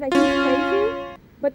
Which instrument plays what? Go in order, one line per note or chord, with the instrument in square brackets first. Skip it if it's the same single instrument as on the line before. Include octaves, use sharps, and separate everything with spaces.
[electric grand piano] C#4 F4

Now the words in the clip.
that he's crazy, but